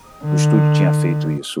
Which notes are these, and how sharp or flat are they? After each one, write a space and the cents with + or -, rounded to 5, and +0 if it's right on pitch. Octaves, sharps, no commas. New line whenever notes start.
D3 +35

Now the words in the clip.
que o estúdio tinha feito isso.